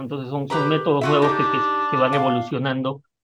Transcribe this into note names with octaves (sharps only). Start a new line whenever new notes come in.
G4 B4 A#5
F4 F#4 E5
D4 D#4 G4
F5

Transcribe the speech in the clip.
Entonces son, son métodos nuevos que, que, que van evolucionando.